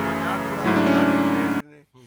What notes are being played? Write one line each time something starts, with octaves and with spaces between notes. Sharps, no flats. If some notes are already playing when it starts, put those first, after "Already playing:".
Already playing: F#2 C#3 E3 A3
G#2 F#3 A3 E4
D4
C#4
D4